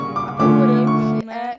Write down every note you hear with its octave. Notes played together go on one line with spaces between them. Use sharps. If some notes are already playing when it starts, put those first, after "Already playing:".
Already playing: C#3 G3 A#3 C#4 C#6
D6
D3 A3 C#4 F4 D6
C#6